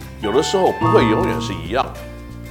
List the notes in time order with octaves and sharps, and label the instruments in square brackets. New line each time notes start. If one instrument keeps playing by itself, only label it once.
[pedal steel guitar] F#5 [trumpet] A5
[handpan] A#2 E4 [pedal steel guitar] A#3 [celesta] A#5 C#6 D#6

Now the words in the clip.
有的时候不会永远是一样的，